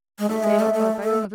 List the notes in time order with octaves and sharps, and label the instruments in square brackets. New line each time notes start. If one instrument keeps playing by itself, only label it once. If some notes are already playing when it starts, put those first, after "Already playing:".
[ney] G#3
[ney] A3 [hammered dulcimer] E5
[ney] G#3
A3
A3
A4